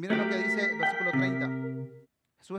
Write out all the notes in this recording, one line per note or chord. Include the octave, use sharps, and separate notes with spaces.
A3 F#4 G4 A#4 B6
G5
C3